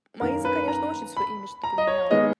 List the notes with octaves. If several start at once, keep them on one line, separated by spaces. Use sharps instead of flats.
F#2 D#3 A#3 A#4
B4
A#5
B5
A#5
D#5
C#5
D#3 G#3 B3 D#5